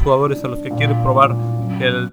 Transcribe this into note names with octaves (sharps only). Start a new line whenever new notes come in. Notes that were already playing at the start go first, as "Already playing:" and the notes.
Already playing: B2
D4
A#2
A#2
F#2